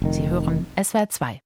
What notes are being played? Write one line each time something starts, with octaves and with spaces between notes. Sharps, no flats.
F1 D#3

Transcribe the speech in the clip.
Sie hören SWR 2.